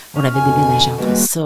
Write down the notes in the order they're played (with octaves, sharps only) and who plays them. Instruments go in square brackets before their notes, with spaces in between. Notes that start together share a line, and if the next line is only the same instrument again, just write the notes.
[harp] C#4 F5 F6
[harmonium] F2 B2 D3 [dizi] G#5
[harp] D#3 G3 A#3 [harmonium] G#3 F#4 [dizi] B4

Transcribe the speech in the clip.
On avait déménagé entre ça.